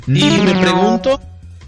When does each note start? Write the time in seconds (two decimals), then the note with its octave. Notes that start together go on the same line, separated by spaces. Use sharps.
0.22 D4
0.30 E4
0.38 G#3
0.47 G3
0.55 F#3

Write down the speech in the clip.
Y me pregunto